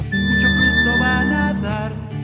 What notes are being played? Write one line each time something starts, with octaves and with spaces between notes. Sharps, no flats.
D#2 G3 A6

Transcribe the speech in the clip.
mucho fruto van a dar.